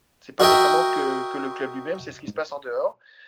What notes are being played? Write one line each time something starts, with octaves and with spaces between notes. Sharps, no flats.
F#4 A#4 D#5 E5 G5